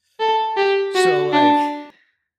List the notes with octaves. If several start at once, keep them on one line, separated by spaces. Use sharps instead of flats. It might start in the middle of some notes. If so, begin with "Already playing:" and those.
A4
G4
F#4
D4